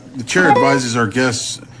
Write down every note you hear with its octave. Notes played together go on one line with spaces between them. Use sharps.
D4
C#4
G#4
B4